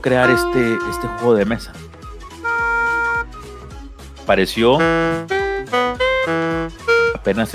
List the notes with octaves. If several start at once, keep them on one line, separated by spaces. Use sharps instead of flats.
F4 F6
A#4
E3
G4
B3
C5
E3
A#4